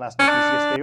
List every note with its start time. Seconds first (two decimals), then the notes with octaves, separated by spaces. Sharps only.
0.19 C#4
0.28 D4